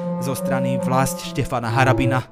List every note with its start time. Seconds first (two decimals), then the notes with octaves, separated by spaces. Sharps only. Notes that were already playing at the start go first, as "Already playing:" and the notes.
Already playing: F3
0.35 F#3
0.78 F3
1.65 A#2
1.87 A2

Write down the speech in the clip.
zo strany vlast Štefana Harabina.